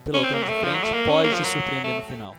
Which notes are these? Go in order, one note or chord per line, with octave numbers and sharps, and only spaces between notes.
C#4
C4
A#3
F#3
A3
F3
F#3
A3
A#3
C#4
A#3
F3
F#3
A3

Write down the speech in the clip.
pelotão de frente pode te surpreender no final?